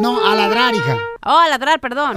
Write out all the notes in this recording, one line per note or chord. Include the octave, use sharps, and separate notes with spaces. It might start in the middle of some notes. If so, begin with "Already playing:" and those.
A4
A#4